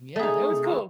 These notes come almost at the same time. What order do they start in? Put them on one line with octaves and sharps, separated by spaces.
A3 G#4 D#4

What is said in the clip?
Yeah, they It were was cool.